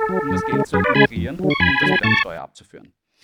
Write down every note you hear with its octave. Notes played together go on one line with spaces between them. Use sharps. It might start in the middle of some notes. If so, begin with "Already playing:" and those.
Already playing: A4
F#3
F#2
C#3 G#3
F#2 G#4 B4
B4 D5
C#3 G#3 G#5 B5
F2
D3 F#3
C#6
F2 G#5 B5
D3 F#3
A2 A5 C#6